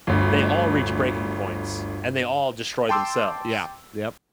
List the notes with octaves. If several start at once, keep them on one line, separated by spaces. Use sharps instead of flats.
G1 D2
G5 A5 C6 D6 E6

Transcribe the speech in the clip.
they all reach breaking points and they all destroy themselves. yeah. Yep.